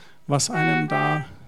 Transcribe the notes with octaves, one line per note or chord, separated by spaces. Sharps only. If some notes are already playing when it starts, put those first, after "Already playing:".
F#4
G4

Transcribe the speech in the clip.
was einem da